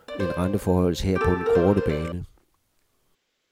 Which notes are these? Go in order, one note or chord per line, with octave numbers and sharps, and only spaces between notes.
D5
C5
G4
A4
A#4
C5
C5
D5